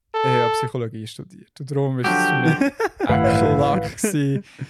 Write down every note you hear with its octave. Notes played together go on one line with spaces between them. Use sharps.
A4
D3 F3 F#3 G4
A1 G2 D#3 A3 E4 B4 F5 F#5